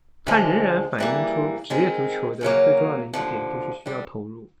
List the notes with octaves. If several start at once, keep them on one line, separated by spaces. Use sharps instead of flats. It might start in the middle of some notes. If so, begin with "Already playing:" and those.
D2 D3 F3 G#3
G#2 E3 G3 A#3
D#3 G#3 C4
F#2 C#3 F#3 A#3
D#2 D3 F3
D3 G3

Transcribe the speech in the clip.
它仍然反映出职业足球的最重要的一个点，就是需要投入。